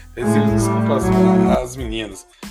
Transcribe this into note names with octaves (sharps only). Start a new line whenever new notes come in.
A2 G#3
G3
A2 F#3